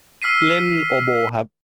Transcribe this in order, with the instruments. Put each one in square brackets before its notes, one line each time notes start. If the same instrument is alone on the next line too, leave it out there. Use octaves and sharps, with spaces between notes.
[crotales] E6 F6 B6 C7 D#7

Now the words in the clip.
เล่นโอโบครับ